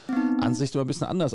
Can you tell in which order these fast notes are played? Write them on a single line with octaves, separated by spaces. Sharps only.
C4 B3 D#4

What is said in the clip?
Ansicht immer ein bisschen anders.